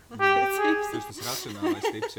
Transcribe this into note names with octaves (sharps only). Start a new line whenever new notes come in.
G4
G#4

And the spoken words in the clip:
attiecības. Tas tas racionālais tips.